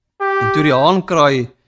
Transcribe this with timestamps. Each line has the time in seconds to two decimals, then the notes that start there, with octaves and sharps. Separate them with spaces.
0.21 G4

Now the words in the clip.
En toe die haan kraai,